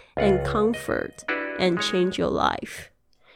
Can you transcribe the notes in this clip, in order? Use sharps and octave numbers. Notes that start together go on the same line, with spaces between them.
C#2 F4 F#5
D#5
D4 E4 F#4 G4 B4
G#3 C#5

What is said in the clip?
and comfort and change your life.